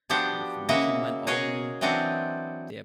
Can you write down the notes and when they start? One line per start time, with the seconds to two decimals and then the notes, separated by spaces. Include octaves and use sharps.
0.10 F3 B3 D4 F#4 G4 C5
0.69 C#3 A#3 E4 F#4 D#5 E5
1.27 F#4 G#4 A#4 C#5 D#5 F5
1.81 E3 F#3 C4 D4 F#4 D#5